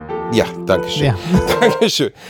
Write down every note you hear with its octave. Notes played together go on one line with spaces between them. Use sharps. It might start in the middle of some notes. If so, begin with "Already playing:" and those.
Already playing: D#2
F2 G4 A4
F3
F2
F3
C#2 A4 B4
C#2
C#2
C#2
F2 A4 B4
D#3 A#4 C5
A#4 C5